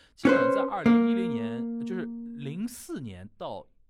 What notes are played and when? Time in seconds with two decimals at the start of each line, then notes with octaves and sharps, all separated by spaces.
0.25 C#4 B4 C5
0.86 A#3